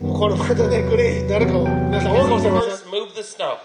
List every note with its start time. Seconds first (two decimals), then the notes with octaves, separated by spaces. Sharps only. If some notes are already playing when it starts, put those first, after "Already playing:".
Already playing: F#2 D#3 G3 B3 G4
0.60 E2 C3 F#3 B4
1.39 E2 C3 F#3 B3
1.66 G5
1.93 G5
2.18 G2 F#3 A3 C4 A5
2.45 B5